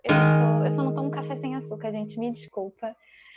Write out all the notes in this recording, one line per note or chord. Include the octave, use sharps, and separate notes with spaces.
D#3 G#3 G#5